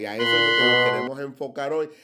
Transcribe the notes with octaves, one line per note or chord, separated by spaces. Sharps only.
A#2 B5 C6 F#6
B2